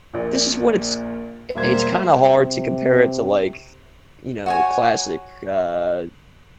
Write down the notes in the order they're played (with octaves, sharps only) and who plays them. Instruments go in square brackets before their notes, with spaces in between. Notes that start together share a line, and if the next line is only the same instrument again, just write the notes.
[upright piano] A#1 A#2
[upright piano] E1 A#3 G#6 [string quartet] G3 C5 E5
[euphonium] C3
[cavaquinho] F#4 C#5 G#5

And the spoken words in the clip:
this is when it's, it's kind of hard to compare it to like, you know, classic. Because